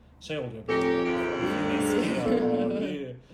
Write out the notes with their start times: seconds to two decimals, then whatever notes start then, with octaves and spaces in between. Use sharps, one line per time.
0.68 F2 C#4 D#4 G4 A4 A#6 C#7
1.05 D#2 G#2 D7
1.41 G2
2.23 A#1 B3 A4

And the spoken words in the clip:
şey oluyor bir anda. Of, o Abi. film eski ya abi.